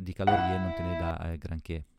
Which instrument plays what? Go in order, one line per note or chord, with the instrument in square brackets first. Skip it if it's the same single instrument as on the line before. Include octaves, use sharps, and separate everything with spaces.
[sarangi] E4 [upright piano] F#5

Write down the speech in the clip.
di calorie non te ne dà eh, granché.